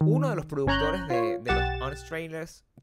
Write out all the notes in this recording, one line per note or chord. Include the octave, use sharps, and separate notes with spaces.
D#3
G1 C#4 C#5 A#5 F#6 G6
F4 C#5
B1 G4 F#5 A6 E7